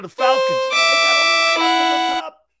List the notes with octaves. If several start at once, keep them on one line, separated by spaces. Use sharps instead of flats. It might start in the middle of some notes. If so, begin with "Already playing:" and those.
C5
E5 D6
E4 F#5